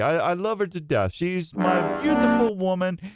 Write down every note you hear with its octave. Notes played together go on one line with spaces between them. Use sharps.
E2 G2 G3 D4
C2 F#3 A#3 D4